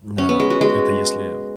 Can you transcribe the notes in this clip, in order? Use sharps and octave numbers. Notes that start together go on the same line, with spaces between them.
C#4
B3
G#3
F#4
G#3